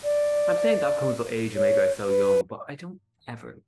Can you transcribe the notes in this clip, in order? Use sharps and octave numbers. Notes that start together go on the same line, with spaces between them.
D5
C#5
B4